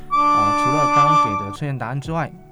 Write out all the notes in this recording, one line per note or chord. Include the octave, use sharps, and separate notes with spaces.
D4 D6